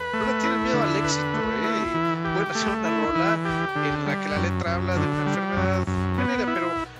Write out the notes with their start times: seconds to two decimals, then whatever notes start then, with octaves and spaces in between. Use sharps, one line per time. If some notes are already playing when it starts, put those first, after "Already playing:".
Already playing: B4
0.14 A3
0.44 E4
0.73 D3
1.04 B4
1.34 A3
1.64 E4
1.94 E3
2.25 G4
2.55 A3
2.85 E4
3.16 E3
3.45 G4
3.76 D3
4.06 G3
4.36 F#2
4.66 F#2
4.96 D3
5.26 G3
5.57 F#2
5.87 F#2
6.18 B3
6.48 E4